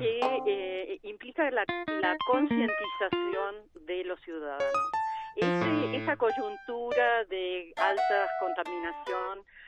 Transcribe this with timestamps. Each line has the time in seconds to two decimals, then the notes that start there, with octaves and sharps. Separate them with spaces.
0.22 D3 E3 C4
1.69 F4
1.88 D#4
2.03 D#4
2.21 C6
2.33 D4
2.51 A#3
2.68 D#5
2.84 C6
3.13 F4
3.33 A4
4.60 C#5
4.74 D#6
4.94 A5
5.42 F3
5.61 A2
6.30 G5
6.91 D5
7.77 D4 E4 G5 G#5
7.97 E5 F#5
8.65 D4
9.06 B4 D5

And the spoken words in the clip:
que eh, implica la, la concientización de los ciudadanos. Este, esta coyuntura de alta contaminación